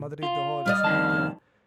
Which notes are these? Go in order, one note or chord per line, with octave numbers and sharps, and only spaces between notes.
F4
G3 D5 D#5 F6
F2 D#3 A5